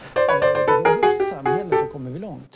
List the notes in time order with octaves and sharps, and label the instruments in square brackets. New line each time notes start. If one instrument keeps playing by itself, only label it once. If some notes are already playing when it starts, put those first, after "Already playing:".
[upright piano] C5 D5
B4 C#5
C5 D5
C5 D5
A4 B4
G#4 A#4
F#4 G#4
G4
F#4 G#4
G4 A4